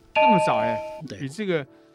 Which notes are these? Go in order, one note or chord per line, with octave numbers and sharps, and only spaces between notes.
D#5 A5 D7 D#7 F7